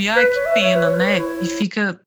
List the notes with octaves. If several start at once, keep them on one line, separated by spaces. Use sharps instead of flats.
B4
C#5
E5
C#5
B4
C#5
B4
C#5
E4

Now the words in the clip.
e ai, que pena, né? E fica.